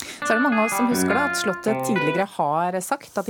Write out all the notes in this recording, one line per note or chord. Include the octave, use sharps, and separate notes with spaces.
D4
G#4
G3
F#2
F4
C3
B4